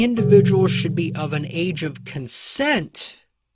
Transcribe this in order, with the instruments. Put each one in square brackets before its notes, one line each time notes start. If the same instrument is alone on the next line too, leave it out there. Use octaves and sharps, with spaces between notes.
[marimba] A#2 C#3 F#3 G#4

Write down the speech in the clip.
individuals should be of an age of consent